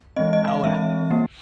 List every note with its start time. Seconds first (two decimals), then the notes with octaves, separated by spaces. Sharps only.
0.16 E3 G#3 C4 D#5
0.33 D#5
0.48 F5
0.64 E3 G#3 C4 E5
1.10 G3 A#3